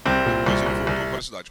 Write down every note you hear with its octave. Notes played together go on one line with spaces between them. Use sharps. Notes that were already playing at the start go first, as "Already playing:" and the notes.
C2 C4
A#2
C2
C2
C2